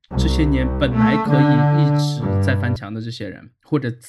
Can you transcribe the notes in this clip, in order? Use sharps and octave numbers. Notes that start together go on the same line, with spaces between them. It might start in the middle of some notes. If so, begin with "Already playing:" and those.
C2
A3
D3
G2